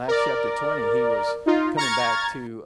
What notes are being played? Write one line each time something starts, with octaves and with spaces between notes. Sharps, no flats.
A#4 D5
D#4 F4
A#5 C#6 F6 G#6 A6